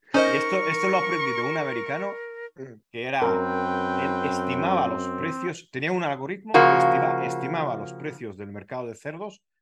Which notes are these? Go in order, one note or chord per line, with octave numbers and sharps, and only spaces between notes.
C#4 D#4 A#4 C5 D#5 C#6
F#2 C4 A#4 B4 G5
C#3 F3 A#3 F#4